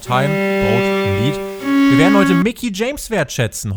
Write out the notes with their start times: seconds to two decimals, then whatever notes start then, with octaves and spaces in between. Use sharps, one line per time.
0.11 G3
1.64 C#4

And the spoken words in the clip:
time. Bold, indeed. Wir werden heute Mickey James wertschätzen.